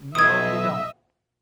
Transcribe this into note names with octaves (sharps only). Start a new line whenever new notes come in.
B1 D#5 E5 D#6 G#6